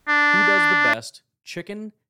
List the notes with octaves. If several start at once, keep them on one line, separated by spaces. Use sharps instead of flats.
D4